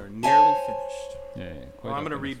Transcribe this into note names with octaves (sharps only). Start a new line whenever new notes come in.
C5 C#5 E5 G#5 A5